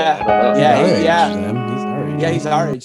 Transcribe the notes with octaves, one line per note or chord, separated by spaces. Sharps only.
G#5
G#3 D#5 F#5
D4
G#3
F#4
D3
G#3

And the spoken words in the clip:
again. I don't know. Yeah, he's yeah. Age, he's our age. Yeah, he's our age.